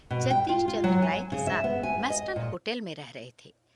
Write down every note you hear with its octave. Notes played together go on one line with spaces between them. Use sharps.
B2
G5
F4
F4
F#3
G#5
C#3
E5
B3
G#5
D#5
A#2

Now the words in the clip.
जगदीश चंद्र राय के साथ मेस्टन होटल में रह रहे थे।